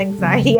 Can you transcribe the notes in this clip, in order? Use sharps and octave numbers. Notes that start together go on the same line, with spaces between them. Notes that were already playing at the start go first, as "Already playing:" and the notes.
Already playing: A4
C#3 F#3 B3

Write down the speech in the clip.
anxiety